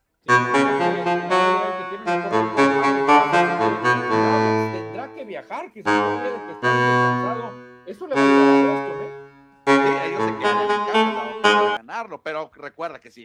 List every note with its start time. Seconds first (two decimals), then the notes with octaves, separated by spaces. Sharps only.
0.28 B2
0.54 C#3
0.80 F3
1.05 F3
1.30 F#3
2.07 F3
2.32 A2
2.57 C#3
2.83 C#3
3.08 D3
3.33 F3
3.59 A2
3.84 B2
4.10 A2
5.87 G#2
6.63 B2
8.15 C#3
9.67 C#3
10.18 A2
10.43 G#3
10.69 G#3
10.94 A3
11.44 G#3